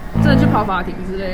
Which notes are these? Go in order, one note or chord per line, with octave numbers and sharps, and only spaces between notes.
A1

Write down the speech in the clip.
真的去跑法庭之类的。